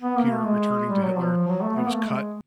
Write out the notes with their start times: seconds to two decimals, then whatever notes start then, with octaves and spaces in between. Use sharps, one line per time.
0.02 B3
0.16 A#3
0.31 A3
0.45 G#3
0.89 G3
1.04 F#3
1.18 F3
1.47 F#3
1.62 A3
1.76 B3
1.87 A#3
1.91 A3
2.05 G#3